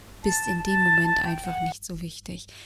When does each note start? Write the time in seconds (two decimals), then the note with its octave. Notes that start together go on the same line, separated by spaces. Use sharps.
0.23 A5
0.63 A5
1.04 A5
1.24 G5
1.44 F#5